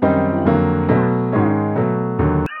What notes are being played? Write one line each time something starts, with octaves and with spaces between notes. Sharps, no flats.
F#2 D#3 G3 C4 D#4
F2 D3 F#3 A#3
B2 F#3 A3
G#2 D#3 G#3 C#4
B2 F#3 A3
D#2 D3 F#3